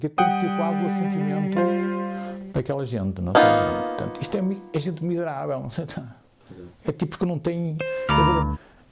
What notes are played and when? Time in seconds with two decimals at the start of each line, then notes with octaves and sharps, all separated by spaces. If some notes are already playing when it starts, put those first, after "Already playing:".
0.18 G3 F#5 G5 D#6
1.57 F4 C5
3.35 A#3 B3 D#4 F4
7.81 C5
8.09 D2 G2 A#5 D6 F6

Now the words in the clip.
quê, tem que ter quase o assentimento daquela gente, não sei. Não. Portanto, isto é, é gente miserável, não sei. Não. É tipo que não tem. Quer dizer,